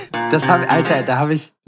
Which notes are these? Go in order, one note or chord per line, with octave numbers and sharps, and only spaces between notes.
A#2
C3
C3
F3 G#3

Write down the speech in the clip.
das hab, Alter, da habe ich,